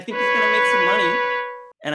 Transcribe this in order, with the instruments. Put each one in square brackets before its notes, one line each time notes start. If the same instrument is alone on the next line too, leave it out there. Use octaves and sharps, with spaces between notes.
[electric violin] B4 C#5